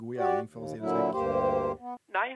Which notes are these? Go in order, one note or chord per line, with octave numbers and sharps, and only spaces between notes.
F#4 G4 D5
D#2
A#2 D3 F#3 E4
D2 G2 A#3 G4 C5
B3